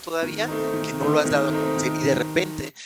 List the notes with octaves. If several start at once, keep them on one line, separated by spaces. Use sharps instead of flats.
D#3
A3 C4 D#4
D#3
A3 C4 D#4
D#3
A3 C4 D#4
D#3